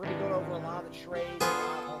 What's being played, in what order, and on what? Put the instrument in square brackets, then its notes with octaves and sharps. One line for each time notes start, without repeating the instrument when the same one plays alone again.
[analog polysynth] G#2 D#3 [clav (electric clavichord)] C3 E3 D4
[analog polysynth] C#2 G4
[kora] B3 F4 [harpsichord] G#4 C5 [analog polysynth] A4